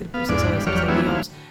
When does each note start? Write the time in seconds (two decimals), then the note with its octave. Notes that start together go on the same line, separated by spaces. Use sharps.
0.14 B3 F5
0.29 E2 G#2 D4 D5
0.53 G3
0.67 F2 F#3 G4 C#5 D5 F6
0.88 E3 F#3 G#3 B3 D4 E4
1.06 D#2 G#3 F5